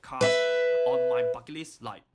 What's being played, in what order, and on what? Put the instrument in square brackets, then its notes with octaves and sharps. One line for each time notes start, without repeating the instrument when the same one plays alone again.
[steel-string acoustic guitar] B4 E5